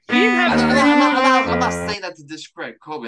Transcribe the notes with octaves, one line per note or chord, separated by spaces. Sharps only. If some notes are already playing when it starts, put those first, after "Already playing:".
B3
D#2
D4
C4
F2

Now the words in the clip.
He didn't have. I'm not, I'm, not, I'm, not, I'm, not, I'm not saying that to discredit Kobe.